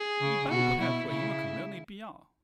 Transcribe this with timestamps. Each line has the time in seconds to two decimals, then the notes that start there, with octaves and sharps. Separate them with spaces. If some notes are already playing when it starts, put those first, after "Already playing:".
Already playing: G#4
0.21 C#3
0.50 B2 F#4
0.80 B2 E4
1.08 C#3 E4